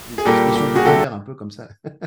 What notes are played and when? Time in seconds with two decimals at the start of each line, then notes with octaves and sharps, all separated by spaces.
0.18 G#4
0.25 A#2 G3 A#3 G4 A4
0.56 G4
0.75 F#4 G#4
0.85 D3 F#3 A3 G4 A4